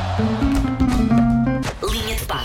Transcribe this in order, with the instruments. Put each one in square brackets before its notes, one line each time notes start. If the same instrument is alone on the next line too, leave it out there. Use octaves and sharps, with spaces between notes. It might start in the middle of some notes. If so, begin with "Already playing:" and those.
Already playing: [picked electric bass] F#2
A#2 A3
C#4
A#2
C4
C2 C4
B3
A3
C3 A#3
C4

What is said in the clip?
Linha de O passe.